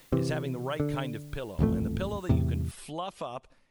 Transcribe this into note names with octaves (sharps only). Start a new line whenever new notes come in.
C3 E3
D3
D#1 A1 F2 A3
E2 A2 C3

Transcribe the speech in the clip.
is having the right kind of pillow and the pillow that you can fluff up